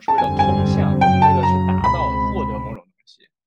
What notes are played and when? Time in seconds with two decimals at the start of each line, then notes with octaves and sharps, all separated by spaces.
0.08 A5
0.18 G1 F2 D3 G3 C4 G#5
0.39 G#5
1.01 F#2 C#3 F#3 G5
1.22 A5
1.43 A#5
1.84 C#2 B2 G#3 C4 B5